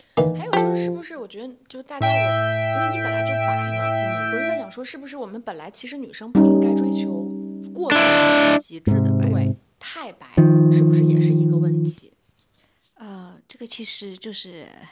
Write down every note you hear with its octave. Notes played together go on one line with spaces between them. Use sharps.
D#3 E3 A#3
F3 G4 A4
A2 E5 G5 D7
G3 C#4 D#4
D4 E4
G#2 C3
D#3 F3